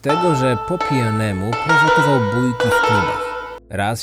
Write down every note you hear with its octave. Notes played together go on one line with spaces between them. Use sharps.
A4
A4
A4
A#4
B4
B4
A#4
A4
B4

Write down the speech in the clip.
tego, że po pijanemu prowokował bójki w klubach. Raz